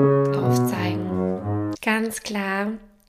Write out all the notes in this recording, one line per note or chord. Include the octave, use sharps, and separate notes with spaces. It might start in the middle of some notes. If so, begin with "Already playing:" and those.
Already playing: C#3
B2
G#2
F#2
G#2